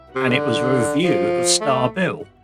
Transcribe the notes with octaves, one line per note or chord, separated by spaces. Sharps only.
C3
D3
F3
A3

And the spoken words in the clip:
and it was a review of Star Bill,